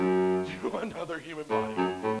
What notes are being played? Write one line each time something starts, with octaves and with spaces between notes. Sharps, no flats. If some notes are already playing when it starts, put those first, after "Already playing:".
Already playing: F#2
A2
F#2
A2